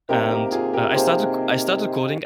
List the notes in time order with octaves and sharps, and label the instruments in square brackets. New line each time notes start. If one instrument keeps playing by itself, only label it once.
[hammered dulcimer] C3 D#3 A#3 [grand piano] G4 A#4
[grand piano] G4 A#4
F4 G#4
G4 A#4
[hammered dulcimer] C3 D#3 A#3 [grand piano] G#4 C5